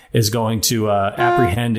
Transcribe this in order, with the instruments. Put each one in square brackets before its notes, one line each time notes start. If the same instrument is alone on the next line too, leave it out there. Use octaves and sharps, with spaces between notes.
[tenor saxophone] F4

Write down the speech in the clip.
is going to uh, apprehend